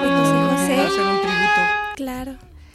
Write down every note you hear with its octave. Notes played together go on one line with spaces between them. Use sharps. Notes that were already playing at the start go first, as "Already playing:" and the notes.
Already playing: C#4
G4
G#4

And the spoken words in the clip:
de. José. José. hacer un tributo. Claro.